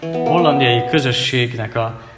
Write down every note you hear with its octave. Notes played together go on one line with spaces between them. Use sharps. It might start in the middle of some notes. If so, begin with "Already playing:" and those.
E3
B3
A#3
B3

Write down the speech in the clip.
hollandiai közösségnek a